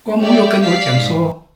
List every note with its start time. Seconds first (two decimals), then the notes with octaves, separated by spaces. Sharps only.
0.20 G4 C#5 D5 E5 G5
0.62 D5 F5 B6 C7
0.94 G#2